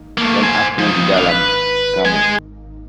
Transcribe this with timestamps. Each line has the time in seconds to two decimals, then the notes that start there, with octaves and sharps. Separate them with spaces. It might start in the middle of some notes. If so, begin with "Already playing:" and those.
0.18 A3 A#3
0.42 C5 G#5
0.78 F3 D#4
1.14 D4 F5
1.29 B4
2.05 G#3 G#5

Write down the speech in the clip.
dan aku di dalam kamu.